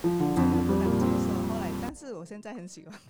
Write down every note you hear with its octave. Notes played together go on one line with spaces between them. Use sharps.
F3
D3
F2
F2
G3
A#2
C4